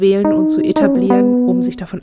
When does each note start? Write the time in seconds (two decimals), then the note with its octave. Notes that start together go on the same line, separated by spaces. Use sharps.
0.24 D#4
0.76 D#4
0.82 C#4
0.95 B3
1.10 B3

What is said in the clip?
wählen und zu etablieren, um sich davon